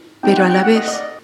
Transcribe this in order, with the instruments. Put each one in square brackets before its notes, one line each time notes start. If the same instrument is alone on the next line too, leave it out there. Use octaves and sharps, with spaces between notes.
[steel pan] C4 D#4 G4 G5
F#5
G5
F#5
D#5
D#5
D5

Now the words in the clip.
pero a la vez